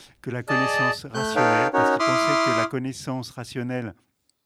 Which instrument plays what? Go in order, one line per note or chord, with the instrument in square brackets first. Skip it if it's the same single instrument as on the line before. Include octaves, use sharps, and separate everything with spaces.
[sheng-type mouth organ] G#4 D5 D#5 A5
A3 F#6 G6
D#4 A4 B4 C#5 F5 G5
C#4 D#4 F#4 A#4 C#5
E4 B5 C6 D6 D#6 F6